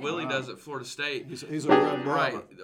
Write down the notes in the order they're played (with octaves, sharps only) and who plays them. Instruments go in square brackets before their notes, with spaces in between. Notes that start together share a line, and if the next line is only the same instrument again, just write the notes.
[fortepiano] F#3 B3 D4 G4 G#4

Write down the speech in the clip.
Willie does at Florida State, He's, he's a red right? barber.